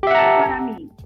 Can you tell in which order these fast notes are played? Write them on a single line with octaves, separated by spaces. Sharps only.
G4 E5 F#5 A#5 A5